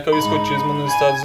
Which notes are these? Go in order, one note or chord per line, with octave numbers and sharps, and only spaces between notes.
G#2 D#4 B5
G#5